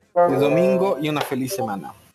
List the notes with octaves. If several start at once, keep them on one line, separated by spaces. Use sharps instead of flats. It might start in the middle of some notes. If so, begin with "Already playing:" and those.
F3
F#2
A2
C3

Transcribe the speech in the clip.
de domingo y una feliz semana.